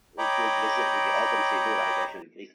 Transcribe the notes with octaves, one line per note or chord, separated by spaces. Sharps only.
C#5 D#5 G5 A#5 B5 D6